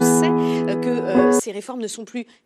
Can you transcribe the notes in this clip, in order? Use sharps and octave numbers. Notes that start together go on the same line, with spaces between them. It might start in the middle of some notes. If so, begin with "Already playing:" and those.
Already playing: E3 B3 G#4
B3 G#4 C#5